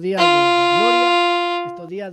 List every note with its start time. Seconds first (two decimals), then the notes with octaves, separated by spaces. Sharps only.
0.18 F4